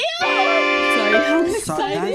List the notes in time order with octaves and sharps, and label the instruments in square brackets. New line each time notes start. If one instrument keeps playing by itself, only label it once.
[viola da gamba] D4 G4 C5 [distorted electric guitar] F4 [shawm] D5
[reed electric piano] E5 G6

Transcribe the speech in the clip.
Ew! Sorry, I'm So, excited.